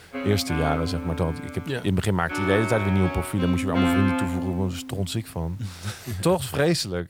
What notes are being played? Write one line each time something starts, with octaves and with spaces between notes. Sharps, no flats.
C#3 C4
D3 C4
D3
F#2 F#3 D4
C#4
C4
F3 C4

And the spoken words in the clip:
eerste jaren, zeg maar. Dat ik heb, Ja. In het begin maakte je de hele tijd weer nieuwe profielen. Moest je weer allemaal vrienden toevoegen. Ik was er strontziek van. Toch vreselijk.